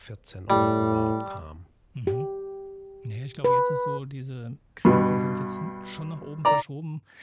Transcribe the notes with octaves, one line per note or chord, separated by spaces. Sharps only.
A2 G3
G4
B4
G2 B2
D5 A#5